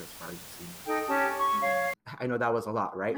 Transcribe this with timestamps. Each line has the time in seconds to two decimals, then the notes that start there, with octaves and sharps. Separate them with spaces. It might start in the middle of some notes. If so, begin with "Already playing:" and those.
0.85 D#4 A4 G5
1.06 C#4 G4 A5
1.38 C#6
1.60 C#5 F5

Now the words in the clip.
as far as receiving that support i know that was a lot right?